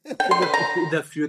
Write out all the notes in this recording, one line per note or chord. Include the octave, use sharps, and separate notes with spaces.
G5
C6
B4
A#5